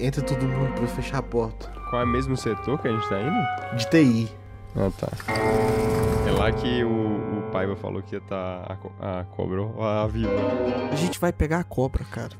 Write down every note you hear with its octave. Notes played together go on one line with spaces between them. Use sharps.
F#3 A#3 C4
D6
G4
G#4
F#5
C#5
E1 A2 A5 A#6 C7
C4 C#4 G4 B4 C5
C4 D4 C5 C#5 D#5
C3 F#3 B3
F4 G4 A#4 C5 D#5 G5
G4 A#4
D3 C#4 G4